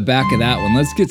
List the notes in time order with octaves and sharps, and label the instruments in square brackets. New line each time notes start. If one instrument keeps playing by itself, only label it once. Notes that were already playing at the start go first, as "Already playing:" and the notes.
[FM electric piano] D2 D3 G3 [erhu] C6
[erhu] A5